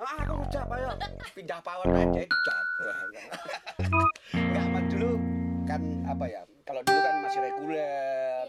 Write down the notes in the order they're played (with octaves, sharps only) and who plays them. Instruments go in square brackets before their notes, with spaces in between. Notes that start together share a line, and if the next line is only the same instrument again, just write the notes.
[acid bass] F#1
[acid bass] F1 [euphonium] F2
[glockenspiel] F6 F#6
[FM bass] F#2
[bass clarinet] E4 [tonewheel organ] D#6
[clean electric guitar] F2 A#3
[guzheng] G4